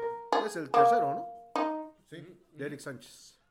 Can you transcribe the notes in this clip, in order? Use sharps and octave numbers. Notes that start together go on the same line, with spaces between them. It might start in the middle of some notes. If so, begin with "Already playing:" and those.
Already playing: A#4
G#4
A#3
D#4